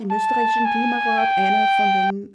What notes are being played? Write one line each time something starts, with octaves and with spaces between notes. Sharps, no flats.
A5
G#5
G5